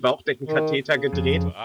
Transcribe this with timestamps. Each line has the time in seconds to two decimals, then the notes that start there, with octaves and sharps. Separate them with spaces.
0.47 D#3
0.91 C#3
1.13 F2